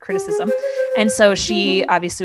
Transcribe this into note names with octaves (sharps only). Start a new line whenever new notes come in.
G4
G#4
C5
C#5
C5
C5
C5
F4
C#4